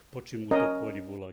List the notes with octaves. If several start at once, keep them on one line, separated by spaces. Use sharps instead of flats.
C#4 A#4 D#5